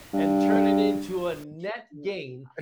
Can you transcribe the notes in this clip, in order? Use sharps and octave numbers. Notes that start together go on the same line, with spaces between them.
G2